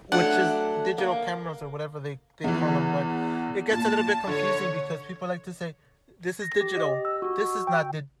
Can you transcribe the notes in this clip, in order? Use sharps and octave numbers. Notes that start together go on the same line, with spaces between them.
F#3 A3 D4 F#5
A#3
E2 E3
A#2 A5
D3 C#5
A#6
G4
D#5
E6
F#4
G5